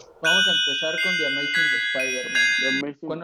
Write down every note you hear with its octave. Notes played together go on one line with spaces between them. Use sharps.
F#6 G6 D#7 F7 F#7
C7 F7
F#6 G#6 B6
D#7
G6 G#6 C7 F7